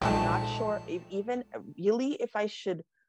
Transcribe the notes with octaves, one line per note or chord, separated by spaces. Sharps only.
B1 A#2 F3 G#3 A3 G4 A5